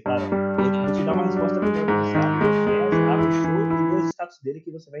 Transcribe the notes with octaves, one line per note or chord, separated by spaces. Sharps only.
G2
G3
G3
D4
F#3
D4
G#3
G#2
D#3
G#3
G#3
E3
E4
E3
E4